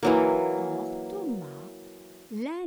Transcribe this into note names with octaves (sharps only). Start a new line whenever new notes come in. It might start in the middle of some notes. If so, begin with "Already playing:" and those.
E3 F#3 A#3